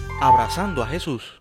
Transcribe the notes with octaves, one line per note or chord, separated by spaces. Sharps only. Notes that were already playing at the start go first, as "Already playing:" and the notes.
C6
A5
A#5
C#6
F6